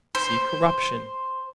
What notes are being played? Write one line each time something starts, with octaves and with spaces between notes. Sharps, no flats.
C5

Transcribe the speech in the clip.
see corruption.